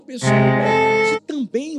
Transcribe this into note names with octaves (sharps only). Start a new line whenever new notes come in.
C3 G#3
A4